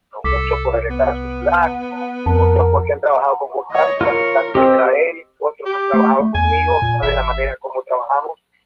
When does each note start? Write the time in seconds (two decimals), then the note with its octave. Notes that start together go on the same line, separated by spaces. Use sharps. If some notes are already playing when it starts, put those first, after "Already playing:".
0.24 C2 A4 D6 B6
0.90 B3
2.26 F2 A#4 A5 A#5
3.71 C#5 D#5
4.01 F4 A#4 C#5
4.55 C4 G4 D#5 E6
5.66 G4
5.94 A3
6.20 A3
6.35 E2 G#5
6.82 A#2
7.03 G#1 E5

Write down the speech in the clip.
¿no? muchos por regresar a sus black, otros porque han trabajado con Gustavo cuando que era él, otros han trabajado conmigo, saben la manera como trabajamos.